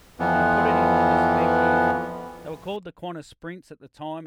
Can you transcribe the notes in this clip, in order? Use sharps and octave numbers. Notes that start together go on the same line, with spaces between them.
F2 E3 F3 B3